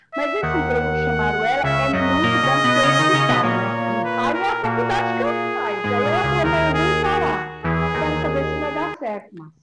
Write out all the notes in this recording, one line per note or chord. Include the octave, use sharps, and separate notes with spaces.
E5
D#2 D#3 F#5
C#2 C#3 E5
F#2 F#3 D#5
A#2 A#3
C#3 C#4
B2 B3
C#3 C#4
D#3 D#4
C#3 C#4
B2 B3
A#2 A#3 C#5
B4
A#4
A#2 A#3 F#4
G#4
G#2 G#3
A#2
C#2 C#3
D#2 D#3 A#4
G#4
F#4
E2 E3 G#4
D#2 D#3
G#4